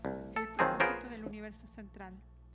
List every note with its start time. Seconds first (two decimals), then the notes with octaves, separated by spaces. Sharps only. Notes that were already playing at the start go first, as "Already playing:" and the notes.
0.05 C2
0.36 A4
0.59 D#3 F3 F#3 C4 D#4 G#4
0.80 B3 F4 G#4 A#4 C5 C#5